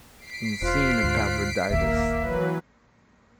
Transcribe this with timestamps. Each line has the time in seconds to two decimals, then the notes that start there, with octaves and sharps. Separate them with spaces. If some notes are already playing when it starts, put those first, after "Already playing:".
0.18 B6 C7 D7
0.62 E1 F4 C5 F#6
1.03 D2 G#2
1.70 E1 A#1 D#2 A#3 E5
2.20 E3 F#3 B4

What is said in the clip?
in seeing Epaphroditus.